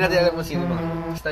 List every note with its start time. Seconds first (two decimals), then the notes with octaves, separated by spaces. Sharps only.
0.01 E3
0.19 E3
0.54 F3
0.73 E3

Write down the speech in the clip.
natin alam kung sino mga yun. Basta